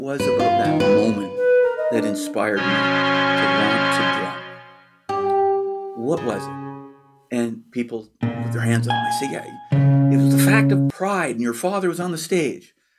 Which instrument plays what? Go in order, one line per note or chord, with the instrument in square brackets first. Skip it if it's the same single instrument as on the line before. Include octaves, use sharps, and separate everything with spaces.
[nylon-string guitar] B4
F4
D#3
B4
[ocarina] B4
A#4
D#5
D4
[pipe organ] B2 F3 C#4 C#5 C6 F6
[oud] G4
C#3
[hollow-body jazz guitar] A#2
G#5
C#3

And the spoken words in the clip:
was about that moment that inspired me to want to drum? What was it? And people put their hands up and they say, yeah, it was the fact of pride, and your father was on the stage.